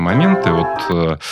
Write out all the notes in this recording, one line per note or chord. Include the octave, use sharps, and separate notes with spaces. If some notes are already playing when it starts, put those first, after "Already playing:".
G3 C4 E4 G5
C4 F4
A3 E4
G#5
D#4 G4